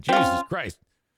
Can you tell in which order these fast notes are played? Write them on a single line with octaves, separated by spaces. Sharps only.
C4 F4 C#4